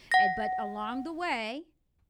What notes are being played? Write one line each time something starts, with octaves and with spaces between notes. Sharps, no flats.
F#5 A#6